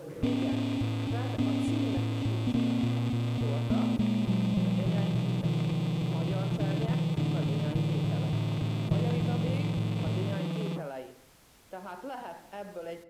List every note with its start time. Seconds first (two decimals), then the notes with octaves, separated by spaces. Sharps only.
0.23 A2 B3 C#4
0.52 A2
0.81 A2
1.10 A2
1.38 A2 B3 C#4
1.67 A2
1.97 A2
2.25 A2
2.47 B3
2.54 A#2 A#3 C4
2.83 A#2
3.12 A#2
3.41 A#2
3.70 A#2 A3 B3
3.99 A#2 G#3 A#3
4.27 A#2 F#3 G#3
4.57 A#2 F3 G3
4.85 B2 E3 F#3
5.14 B2
5.43 B2 D#3 F3
5.72 B2
6.02 B2
6.31 B2
6.51 F3
6.59 B2 D3 E3
6.82 E3
6.88 B2 D#3 F3
7.16 A2 D3 E3
7.45 A2
7.75 A2 D3 E3
8.04 A2
8.33 A2
8.61 A2
8.91 A2 D#3 F3
9.20 A2
9.48 A2
9.77 A2
10.06 A2